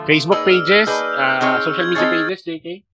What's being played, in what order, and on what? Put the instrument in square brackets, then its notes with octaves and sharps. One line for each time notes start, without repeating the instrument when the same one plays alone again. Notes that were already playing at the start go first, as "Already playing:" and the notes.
Already playing: [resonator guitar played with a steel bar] D3 F3 A3 F4
[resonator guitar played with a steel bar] A#3 D#4 G#4 B4 D5 [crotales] E6
[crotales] F6
F6
[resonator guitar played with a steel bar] A#3 D#4 G#4 B4 D5 [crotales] G6
[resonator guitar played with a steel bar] C4 D#4 G#4 C#5 [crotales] F6
[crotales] F6
E6
G#6
[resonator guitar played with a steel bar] C4 D#4 G#4 C#5 [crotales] A6
[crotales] A6